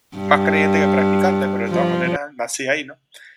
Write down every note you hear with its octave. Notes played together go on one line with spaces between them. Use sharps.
G2
F3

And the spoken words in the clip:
más creyente que practicante, pero de todas maneras nací ahí, ¿no?